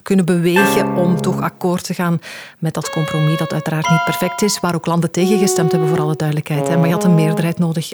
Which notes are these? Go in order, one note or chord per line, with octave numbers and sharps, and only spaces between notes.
C#2 C#3 G4 C5 A5
C#5
F5 B5 C7 G7
F#4
C#3
G#3